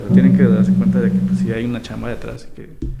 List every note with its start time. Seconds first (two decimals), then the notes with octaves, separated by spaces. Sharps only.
0.09 B2 F#3 G3